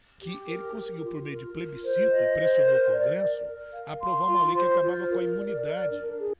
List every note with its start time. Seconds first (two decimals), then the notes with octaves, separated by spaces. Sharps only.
0.21 G4
0.48 A#4
0.76 G4
1.03 F4
1.30 A#4
1.57 F4
1.84 C5
2.11 D#5
2.38 C5
2.65 A#4
2.92 D5
3.19 A#4
3.47 A#4
3.73 F5
4.00 C6
4.28 F4
4.55 C5
4.82 F4
5.09 A#4
5.36 D5
5.63 A#4
5.90 D4
6.17 G#4